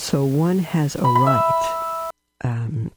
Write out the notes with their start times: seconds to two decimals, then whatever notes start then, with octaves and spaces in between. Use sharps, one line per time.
1.04 B5
1.15 B5
1.26 E5